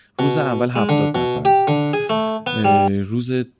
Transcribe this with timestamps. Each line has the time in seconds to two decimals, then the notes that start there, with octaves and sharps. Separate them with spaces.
0.19 B2
0.76 G#3
0.89 D3
1.15 B2
1.45 G4
1.67 D3
1.93 G#4
2.10 A3
2.47 B3
2.64 G3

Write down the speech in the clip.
روز اول هفتاد نفر بود. روز